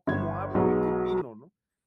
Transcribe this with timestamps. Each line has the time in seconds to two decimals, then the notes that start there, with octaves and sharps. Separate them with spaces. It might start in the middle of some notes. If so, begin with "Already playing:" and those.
0.07 G1 G#6
0.54 B1 F#3 G#3 B3 D#4